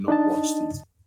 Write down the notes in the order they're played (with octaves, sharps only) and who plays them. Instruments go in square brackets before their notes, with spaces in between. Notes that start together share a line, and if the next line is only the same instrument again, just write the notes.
[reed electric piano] D4 D#4 D#5 A5